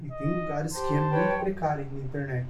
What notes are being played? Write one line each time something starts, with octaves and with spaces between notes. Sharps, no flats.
D#5
G4 C5 A5
B4 C#5 G5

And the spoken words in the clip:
E tem lugares que é muito precário na internet.